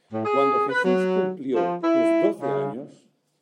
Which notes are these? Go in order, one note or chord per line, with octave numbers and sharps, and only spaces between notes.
A2
G#4
B4
F#3
F3
E4
C#3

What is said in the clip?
Cuando Jesús cumplió los doce años,